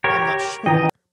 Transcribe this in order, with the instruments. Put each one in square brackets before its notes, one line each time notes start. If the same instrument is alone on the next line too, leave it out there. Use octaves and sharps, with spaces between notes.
[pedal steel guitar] G4 A#4 C#5
[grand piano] E3 [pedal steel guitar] D#5 [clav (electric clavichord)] G5 A#5